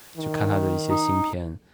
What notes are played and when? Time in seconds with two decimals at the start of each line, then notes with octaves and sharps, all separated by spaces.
0.17 D#3
0.89 D#4